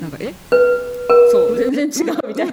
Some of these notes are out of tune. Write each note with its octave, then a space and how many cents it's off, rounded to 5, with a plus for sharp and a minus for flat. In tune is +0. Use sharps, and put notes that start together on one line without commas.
B4 -10
B4 -45